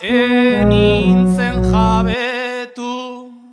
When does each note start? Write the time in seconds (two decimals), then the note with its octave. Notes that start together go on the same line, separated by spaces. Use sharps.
0.10 B3
0.57 A#1 A#2 G#3
1.04 F#3
1.51 B1 A#2 F#3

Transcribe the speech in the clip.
enintzen jabetu,